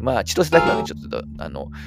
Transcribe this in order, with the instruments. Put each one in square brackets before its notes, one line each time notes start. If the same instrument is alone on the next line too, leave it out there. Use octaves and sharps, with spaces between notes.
[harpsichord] B1 [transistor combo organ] F4 [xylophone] G#5 A#5 E6
[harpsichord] F#3 A3 G4